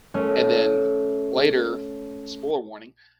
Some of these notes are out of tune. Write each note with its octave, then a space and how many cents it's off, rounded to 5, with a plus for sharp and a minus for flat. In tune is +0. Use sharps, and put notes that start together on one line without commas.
A3 -20 C#4 +0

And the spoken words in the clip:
and then later, spoiler warning,